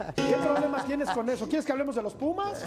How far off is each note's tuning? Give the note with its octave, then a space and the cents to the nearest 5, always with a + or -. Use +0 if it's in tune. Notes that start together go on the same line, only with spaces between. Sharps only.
C#4 +0 B4 +25